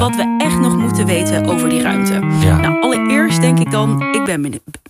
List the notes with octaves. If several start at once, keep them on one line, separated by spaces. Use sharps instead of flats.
A#3
F3
G#2
D#4
B3
G3
D#3
E4
A3
E3
C#3
C#4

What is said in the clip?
Wat we echt nog moeten weten over die ruimte. Ja. Nou, allereerst denk ik dan, ik ben benieuwd.